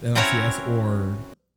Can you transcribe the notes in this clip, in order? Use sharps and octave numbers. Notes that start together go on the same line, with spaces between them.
C4 C#4 E4 F#4 A#4 C#5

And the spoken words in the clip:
NLCS or